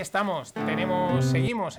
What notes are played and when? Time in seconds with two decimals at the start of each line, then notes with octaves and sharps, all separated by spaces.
0.56 A2 D3 A3
1.09 C3 B3